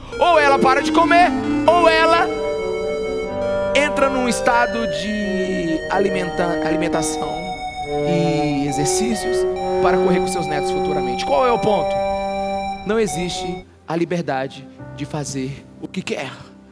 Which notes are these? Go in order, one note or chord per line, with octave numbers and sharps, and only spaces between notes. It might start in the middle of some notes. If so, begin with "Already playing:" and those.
A#4
A#2 A4
A4
A2 D#4
A#2
A2 D4
A2 C4
D4
G2 A4
G2
D#3
G3
F#3
G3
G3
F#3
G3
A#4
A#4
C5
D5
D5
D#5
F#3
F#3
D#3
D3
D#3
F#5
D3
F#3 G5
F#5
F#3 D#5
F#3 G5
F#3
G3
F#3 F#5
F#3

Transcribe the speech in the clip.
Ou ela para de comer, ou ela entra num estado de alimenta, alimentação e exercícios para correr com seus netos futuramente. Qual é o ponto? Não existe a liberdade de fazer o que quer.